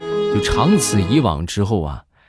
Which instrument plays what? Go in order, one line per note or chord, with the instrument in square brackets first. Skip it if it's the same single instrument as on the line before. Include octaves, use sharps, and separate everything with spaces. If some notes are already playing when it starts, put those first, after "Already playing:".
Already playing: [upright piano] F#2 E3 [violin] G#4
[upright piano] G#3
F#2
B3
G#2
E3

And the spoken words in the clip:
就长此以往之后啊，